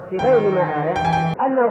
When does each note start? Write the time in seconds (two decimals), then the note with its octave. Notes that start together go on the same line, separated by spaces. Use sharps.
0.19 D#3 G5
0.95 E3 G5
1.05 G#5
1.13 G5